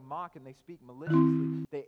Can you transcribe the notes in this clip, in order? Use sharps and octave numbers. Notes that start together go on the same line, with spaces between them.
D#3 C4 E4